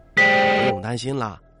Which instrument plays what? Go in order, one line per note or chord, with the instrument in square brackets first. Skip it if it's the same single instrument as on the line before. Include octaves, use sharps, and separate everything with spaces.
[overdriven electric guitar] G3 G#3 [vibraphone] C5 G5 [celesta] B6